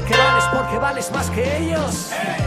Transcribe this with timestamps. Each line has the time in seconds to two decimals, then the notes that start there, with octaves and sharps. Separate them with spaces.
0.12 C5 F5 A5